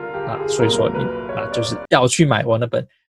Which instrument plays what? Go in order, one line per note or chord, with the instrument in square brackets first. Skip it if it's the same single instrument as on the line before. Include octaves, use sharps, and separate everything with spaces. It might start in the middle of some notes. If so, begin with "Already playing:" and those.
Already playing: [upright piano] G2 D3 F4 A#4
G4
G#4
C2 A#2 F#3 A#4
B4
C#5
D5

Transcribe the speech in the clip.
啊。所以说你那就是要去买我那本